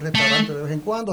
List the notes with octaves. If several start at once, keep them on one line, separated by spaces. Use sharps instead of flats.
A3